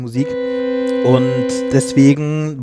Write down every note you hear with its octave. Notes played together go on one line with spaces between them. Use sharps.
C4 B4